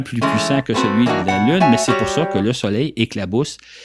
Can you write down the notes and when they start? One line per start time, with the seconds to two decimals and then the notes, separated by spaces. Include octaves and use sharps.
0.21 E3 G#3 A3 C#4
0.74 A3 B3 C4 F#4
1.06 E3 A#3 D4 D#4 F#4
1.28 B2 F#5
1.60 A3 F#4 C#5 E5 G#5
1.88 G3 F#4 G4 C#5